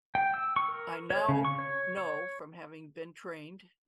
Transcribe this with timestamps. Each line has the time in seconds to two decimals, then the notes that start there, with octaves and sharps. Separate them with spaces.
0.15 G5
0.34 E6
0.56 C#6
0.68 A#4
1.10 C#5
1.29 C#3
1.45 C#6
1.59 C#5
1.97 C#5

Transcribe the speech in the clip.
I now know from having been trained